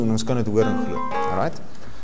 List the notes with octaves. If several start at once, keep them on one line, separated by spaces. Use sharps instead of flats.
A3 B3 C4
B5 C6
G#3 C#4 A#4 C#5